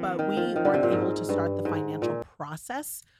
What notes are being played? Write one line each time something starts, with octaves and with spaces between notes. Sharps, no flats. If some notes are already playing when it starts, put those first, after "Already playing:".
Already playing: A#3 C4
D#3
F3
D#3
D3
C3
A#2
G#2
G2
G#2
A#2